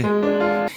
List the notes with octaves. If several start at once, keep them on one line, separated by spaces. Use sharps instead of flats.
G#3
D4
F4